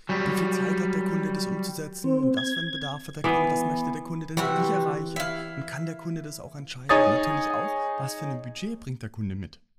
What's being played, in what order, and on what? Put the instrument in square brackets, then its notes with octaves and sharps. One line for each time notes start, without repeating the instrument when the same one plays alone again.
[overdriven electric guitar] F#3 G3
[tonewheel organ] C4
G#6
[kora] E3 B3
[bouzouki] C3 G3 F#4 [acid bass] E3
[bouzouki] E4 F5
[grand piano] D#4 G#4 C#5 D#6 A6